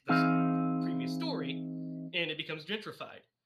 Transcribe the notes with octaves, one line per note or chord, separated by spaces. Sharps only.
E3 C4 D#4 G#4 F5